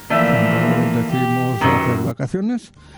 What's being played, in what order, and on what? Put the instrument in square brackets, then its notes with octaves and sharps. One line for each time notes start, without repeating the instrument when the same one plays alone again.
[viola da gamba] E3 F3 A#3 [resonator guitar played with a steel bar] A3 D5 E5
[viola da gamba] G4
[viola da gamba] F#2 [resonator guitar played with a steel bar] D#3 E3 F#3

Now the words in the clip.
cuando decimos hacer vacaciones,